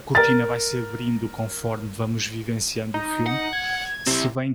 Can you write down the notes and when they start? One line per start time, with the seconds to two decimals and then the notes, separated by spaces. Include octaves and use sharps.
0.15 A#4 A6
2.94 D#4
3.26 F#5
3.53 G#6
4.07 C3 C4 E4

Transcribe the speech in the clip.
cortina vai se abrindo conforme vamos vivenciando o filme. Se bem